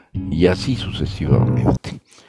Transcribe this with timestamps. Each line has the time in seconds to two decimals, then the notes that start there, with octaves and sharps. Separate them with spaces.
0.15 D#1 G2 C#4
1.27 B1 G#2 G3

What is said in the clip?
y así sucesivamente.